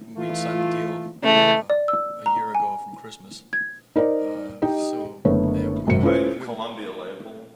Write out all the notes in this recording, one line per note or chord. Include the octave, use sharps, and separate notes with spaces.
E3 A3 F4
C#3 E3 A3
D5
E6
A#5
G#5
G#6
D#4 A#4 C5 D5
D#4 G4 D#5 G5
F#1 D3 A3 B3 C#5
G#1 F#2 C3 C#7
C#4 E4 F4 A4 B4 C5